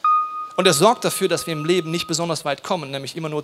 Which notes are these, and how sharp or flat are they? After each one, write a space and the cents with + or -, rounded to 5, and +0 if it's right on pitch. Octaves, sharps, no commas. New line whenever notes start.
D#6 -15
D#6 +10